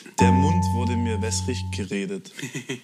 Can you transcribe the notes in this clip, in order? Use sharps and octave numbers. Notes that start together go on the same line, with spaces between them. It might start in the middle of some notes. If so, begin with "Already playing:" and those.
F#2 A5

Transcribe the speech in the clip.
der Mund wurde mir wässrig geredet.